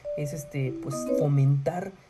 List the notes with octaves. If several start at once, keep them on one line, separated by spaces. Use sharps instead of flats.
D5
E4
B3 D#5 D#6
C4 D#4 B4 C#5